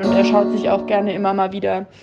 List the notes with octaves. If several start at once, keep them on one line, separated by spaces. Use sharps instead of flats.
F#2 D3 F#3 A#3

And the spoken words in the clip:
Und er schaut sich auch gerne immer mal wieder